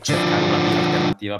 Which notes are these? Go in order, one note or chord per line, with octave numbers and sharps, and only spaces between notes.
D3 F3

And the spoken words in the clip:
cercare una via alternativa